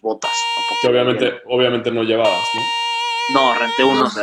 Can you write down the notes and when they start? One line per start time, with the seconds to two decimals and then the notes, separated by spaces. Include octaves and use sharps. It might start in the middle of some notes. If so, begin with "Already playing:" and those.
0.24 A#4
2.25 A#4
2.58 A#4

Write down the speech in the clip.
botas. Que obviamente, obviamente no llevabas, ¿no? No, renté unos No.